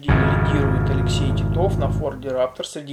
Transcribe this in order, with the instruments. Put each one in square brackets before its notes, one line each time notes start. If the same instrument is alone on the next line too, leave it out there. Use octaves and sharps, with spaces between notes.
[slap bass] G#1 F2 C#3